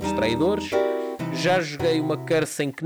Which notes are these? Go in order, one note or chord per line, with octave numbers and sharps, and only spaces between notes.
E2 G3 D#4 A5
C4 E4 F#4 G4 A#4 D5
C3 E3 D#4
C3 E4 F#4